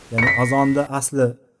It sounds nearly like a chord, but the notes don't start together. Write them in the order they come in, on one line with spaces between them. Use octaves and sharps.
C#7 A#6 B6